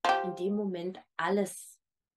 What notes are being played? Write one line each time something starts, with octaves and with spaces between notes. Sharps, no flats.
F3 G4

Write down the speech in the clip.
in dem Moment alles